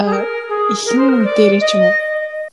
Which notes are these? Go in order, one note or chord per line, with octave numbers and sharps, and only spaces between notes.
G#4
A#4
G#4
A#4
C5
A#4
D5
D#5